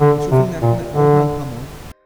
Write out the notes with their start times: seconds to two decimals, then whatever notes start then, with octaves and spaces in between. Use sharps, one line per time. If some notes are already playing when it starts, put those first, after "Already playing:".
0.01 D3
0.32 C3
0.62 A#2
0.93 D3